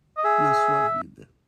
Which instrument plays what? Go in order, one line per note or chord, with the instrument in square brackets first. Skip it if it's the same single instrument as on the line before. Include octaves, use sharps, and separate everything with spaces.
[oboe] D#5
[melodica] G#4 [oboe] E5